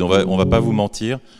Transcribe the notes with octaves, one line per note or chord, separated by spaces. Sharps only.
F#3
F#3
C#3